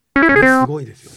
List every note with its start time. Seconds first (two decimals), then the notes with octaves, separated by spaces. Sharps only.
0.16 C#4
0.22 E4
0.29 C#4
0.36 G#4
0.42 C4